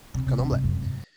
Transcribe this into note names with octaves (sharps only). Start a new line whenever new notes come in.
C3
C#3
C3
G#2
F#2